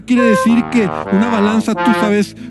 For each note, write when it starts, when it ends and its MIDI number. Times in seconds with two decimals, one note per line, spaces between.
0.16 0.41 72
0.45 1.03 39
1.03 1.60 43
1.75 2.04 53